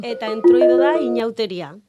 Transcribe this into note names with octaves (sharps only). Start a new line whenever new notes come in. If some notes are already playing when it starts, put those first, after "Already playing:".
C5
A4
F4
D#5
C5
A4